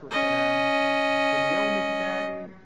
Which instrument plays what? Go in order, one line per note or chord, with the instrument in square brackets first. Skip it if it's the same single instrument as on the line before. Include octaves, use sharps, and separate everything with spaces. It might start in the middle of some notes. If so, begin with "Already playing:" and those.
[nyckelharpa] C#4 D#5